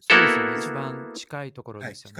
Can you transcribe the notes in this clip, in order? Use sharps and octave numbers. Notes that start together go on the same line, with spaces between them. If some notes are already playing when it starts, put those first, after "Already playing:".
A#3 B3 E4 F#4 A4